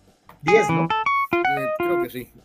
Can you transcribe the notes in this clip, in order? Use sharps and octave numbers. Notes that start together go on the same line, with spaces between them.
G#4
E3
A4
C#6
F4
F#5
D#5
F4